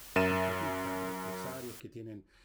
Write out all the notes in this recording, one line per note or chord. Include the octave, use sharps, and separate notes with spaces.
F#2 A#4 E5 A6 D#7 E7